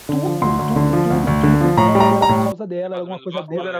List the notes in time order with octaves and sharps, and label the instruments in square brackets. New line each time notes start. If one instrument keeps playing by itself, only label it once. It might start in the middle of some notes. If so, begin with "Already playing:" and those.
[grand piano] D3
F3
D2 C6
D2
D3
F3
D2
D2
D3
F3
A2 A#5
G3
A#5
G3
A#5
A2